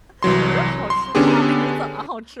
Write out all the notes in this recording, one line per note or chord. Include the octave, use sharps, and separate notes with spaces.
C2 E3 F#3 C6
C6
D3 B3 C#4 D4 G4 G#4